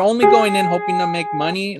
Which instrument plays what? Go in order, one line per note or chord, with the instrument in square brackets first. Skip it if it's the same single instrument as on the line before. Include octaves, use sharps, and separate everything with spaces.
[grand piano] G#4